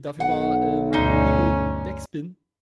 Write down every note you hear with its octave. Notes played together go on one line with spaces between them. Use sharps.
B1 F#5
D2 G2 B2 D3 C#4 D#4